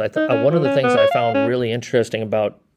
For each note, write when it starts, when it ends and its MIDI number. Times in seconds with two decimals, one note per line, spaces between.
0.16 0.25 63
0.31 0.44 61
0.50 0.63 53
0.64 0.77 61
0.83 0.96 59
0.97 1.10 73
1.11 1.32 77
1.34 1.46 61